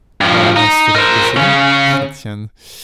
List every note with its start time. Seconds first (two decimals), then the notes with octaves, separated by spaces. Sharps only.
0.21 G2 F3
0.56 D#4
0.96 A#4 C5
1.36 C#3 C#4